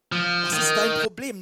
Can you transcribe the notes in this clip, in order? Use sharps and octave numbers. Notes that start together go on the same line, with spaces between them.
F3
D#3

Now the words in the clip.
was ist dein Problem?